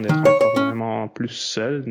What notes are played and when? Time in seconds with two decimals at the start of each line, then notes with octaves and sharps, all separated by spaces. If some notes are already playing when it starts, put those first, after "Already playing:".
0.09 D#3
0.25 C#5
0.41 C#5
0.56 C#4